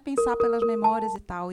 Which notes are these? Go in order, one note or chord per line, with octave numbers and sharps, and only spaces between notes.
A#4
A#4
A#4
A5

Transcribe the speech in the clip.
Pensar pelas memórias e tal.